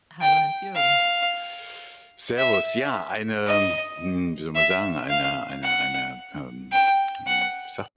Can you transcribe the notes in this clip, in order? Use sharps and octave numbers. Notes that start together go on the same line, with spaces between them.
G5
F5
E5
D#5
E5
F5
F#5
G5
F#5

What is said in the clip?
Hallo Hans-Jürgen. Servus, ja, eine, hm, wie soll man sagen, eine, eine, eine, ähm, ähm, wie sagt